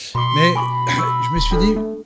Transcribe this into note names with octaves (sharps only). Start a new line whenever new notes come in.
B2 B5 C6 D6
G#5 B5 C#6 D6
C#6 E6
D#1
C#4 D4 A4
A3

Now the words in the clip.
Mais je me suis dit,